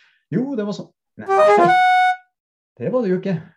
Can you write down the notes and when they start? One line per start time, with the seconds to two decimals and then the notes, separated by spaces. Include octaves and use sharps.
1.28 G4
1.38 D#5
1.48 G#4
1.58 F4
1.68 F#5